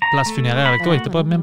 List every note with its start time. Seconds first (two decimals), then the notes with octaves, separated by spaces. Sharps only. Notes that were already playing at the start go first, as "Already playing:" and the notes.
0.02 A#5
0.26 A3
0.66 B5
0.83 F#4